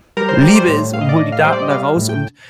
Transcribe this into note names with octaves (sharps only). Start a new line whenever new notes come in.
G3 A#4
C5
G3 A#4
D5
C5
A2
A2 F5
D#5
D5
D#5
A2
F5
G3 C5
D5
D#5
G3 F5
A2
G5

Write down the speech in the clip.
liebe es und hol die Daten da raus und